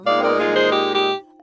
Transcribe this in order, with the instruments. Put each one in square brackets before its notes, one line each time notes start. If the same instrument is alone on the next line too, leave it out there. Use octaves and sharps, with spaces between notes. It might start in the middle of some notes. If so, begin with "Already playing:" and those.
[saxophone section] A#2 G#3 D#4 D5 F5
A#4 D5
F4 G#4
G#4 C5
G4
G4